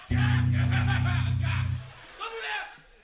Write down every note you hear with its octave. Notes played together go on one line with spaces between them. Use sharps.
C2 F#2 B2 B3